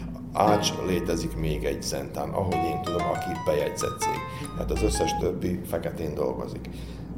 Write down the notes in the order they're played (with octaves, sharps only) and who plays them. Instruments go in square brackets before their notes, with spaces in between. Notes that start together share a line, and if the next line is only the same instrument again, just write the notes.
[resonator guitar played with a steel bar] D#3 [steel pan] F#3 G#4
[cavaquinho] F#4
D#5
F4
F#5
B5
D#4
D#6
A4
C5
D#6
G4
G#5